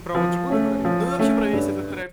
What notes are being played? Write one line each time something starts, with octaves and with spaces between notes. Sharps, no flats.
F3
A3 C#4
F3
A3 C#4
G2